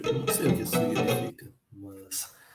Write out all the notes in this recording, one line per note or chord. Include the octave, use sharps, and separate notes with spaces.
D#4 A4 A#4
G#4 A4 D#5 G5 G#5 A#5
F2 G3
B2 D4 B4 E5 F#5
A3 C#4 D#4 E4 F#4 G4
A#3 C#4 F4 F#4 G#4 C5